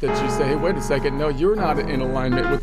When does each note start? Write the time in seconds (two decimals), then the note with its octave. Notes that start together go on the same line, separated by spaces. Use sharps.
0.08 C2 B2 A3 G#4
1.57 G#1 G#2 E3
2.32 F4
2.44 F4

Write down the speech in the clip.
that you say, hey, wait a second, no, you're not in alignment with